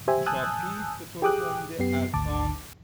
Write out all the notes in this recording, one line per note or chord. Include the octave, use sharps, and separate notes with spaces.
G4 C5 E5 G#5
G#5 A5 D#6 E6 F#6 G6
G4 G#4 G5 D6 D#6 F#6
F#2 B3 G4 C7
G#1 D2 A5 D6